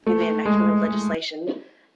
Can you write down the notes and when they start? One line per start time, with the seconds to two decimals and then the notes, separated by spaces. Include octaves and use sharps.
0.07 A3
0.46 G#3
0.85 G#3